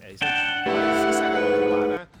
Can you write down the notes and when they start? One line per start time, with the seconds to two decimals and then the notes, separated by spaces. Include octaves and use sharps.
0.22 D4 F#5 G5 A5
0.66 G2 A3 E4 G4
1.33 G#2 B4